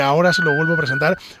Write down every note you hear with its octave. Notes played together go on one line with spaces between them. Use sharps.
F#6
G6
F#6
G6
F#6